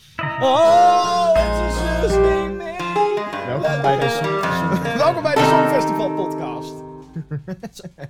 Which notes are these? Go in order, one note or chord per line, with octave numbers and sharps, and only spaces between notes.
E4 D#5 A#5
C#2 A#3 D4
A2 F#3
A#1 G#3 D#4 C5 D#5
D#3 F3 F#4
G3 G4 C5
F3
G#4
G#3
G2
A#3
G#4
A#3
G3
F2
A#3
G2
C3 D#3 D#4 A4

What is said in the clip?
oh, en zijn zus neemt mee. Welkom La- bij de. Song, Songfestival. Welkom bij de Songfestival podcast. Het